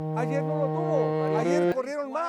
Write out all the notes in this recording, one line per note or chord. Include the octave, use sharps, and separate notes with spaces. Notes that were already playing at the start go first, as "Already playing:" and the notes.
Already playing: D#3
F3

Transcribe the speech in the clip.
Ayer no lo tuvo. Pero, Mario, ¿y el Ayer Madrid corrieron cuál?